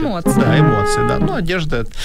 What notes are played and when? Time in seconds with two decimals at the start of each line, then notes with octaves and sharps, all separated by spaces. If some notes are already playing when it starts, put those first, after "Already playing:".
0.26 G#3 C4 G4
0.37 G3 A#3
0.47 D#3
0.58 G#4
1.21 D#3 G3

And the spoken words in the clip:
Эмоции. Да, эмоции, да. Ну, одежда.